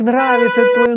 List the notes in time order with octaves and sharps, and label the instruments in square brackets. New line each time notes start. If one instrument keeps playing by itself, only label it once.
[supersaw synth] B4